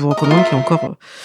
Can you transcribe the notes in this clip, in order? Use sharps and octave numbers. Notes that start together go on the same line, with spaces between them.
D#5
A#5
A#4
F4
E5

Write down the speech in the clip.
vous recommande, qui encore,